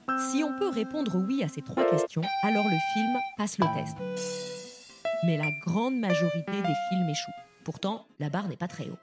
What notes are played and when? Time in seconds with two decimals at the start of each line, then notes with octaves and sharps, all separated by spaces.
0.08 C4 E6 G6
1.77 F4 A4 A#4 C5 D5 E5
2.23 G5
3.62 A2 D#3 E4 G5 B5
3.96 D3 F#3 B4
5.05 E5
5.43 D7
6.10 D5
6.47 G3
6.64 F5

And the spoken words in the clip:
Si on peut répondre oui à ces trois questions, alors le film passe le test. Mais la grande majorité des films échouent. Pourtant, la barre n'est pas très haut.